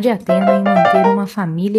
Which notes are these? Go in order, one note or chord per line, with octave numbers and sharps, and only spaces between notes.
C5 E5
F5
C5 E5
D5 F5
E5 G5
D5 F5
E5 G5
A#4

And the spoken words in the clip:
de Atena em manter uma família